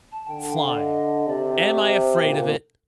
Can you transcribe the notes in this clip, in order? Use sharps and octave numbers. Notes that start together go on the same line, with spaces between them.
A5
D3 G5
F5
D5
D#5
C3 D5
C5
D5
C5
A#2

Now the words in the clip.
flying. Am I afraid of it?